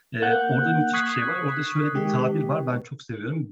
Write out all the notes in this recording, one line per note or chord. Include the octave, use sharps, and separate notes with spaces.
A#3 F#5 F#6 G6
C#6 D#6 F#6 G#6 B6 C7
D#3 G#3 G4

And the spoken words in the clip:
e, orada müthiş bir şey var. Orada şöyle bir tabir var. Ben çok seviyorum.